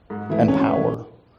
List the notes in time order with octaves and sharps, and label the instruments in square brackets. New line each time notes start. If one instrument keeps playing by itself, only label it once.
[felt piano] G#2
E3 A3 E4 B4
[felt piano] G#2 [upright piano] C#4
[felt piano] E3 A3 E4 B4